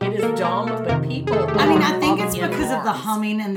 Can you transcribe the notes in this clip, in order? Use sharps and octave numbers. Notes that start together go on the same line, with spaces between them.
B2 G3 G#3 G4
A4
A#3 A#4
A#3 A#4
A3 A4
F2 C3 D#3 A#3 A#4
G#4
A3 A4
G4
G#3 G#4
G4
B2 F#3 G#3 F#4
G#3 G#4
B4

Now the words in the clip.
It is dumb, but people I mean, I think it's because of the humming and